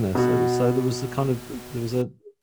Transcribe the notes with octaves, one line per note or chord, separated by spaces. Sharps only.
B2 F#4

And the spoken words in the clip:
know. So, so there was a kind of, there was a,